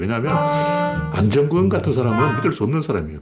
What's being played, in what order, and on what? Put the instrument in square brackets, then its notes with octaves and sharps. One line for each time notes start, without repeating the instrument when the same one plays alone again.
[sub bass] F3 [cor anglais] C4
[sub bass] D#3 [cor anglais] D4
[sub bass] D#3
F3
D#3
D3
G2
G2
A2
[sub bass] A2 [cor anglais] F4
[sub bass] A#2 [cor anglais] D#4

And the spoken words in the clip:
왜냐하면 안정권 같은 사람은 믿을 수 없는 사람이에요.